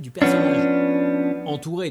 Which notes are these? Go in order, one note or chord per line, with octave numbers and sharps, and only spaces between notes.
F3 B3 C#4 D4